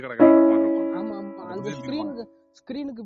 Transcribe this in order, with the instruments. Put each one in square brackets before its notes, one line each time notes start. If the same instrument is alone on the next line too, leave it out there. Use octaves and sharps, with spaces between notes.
[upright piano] C#4 E4 D#5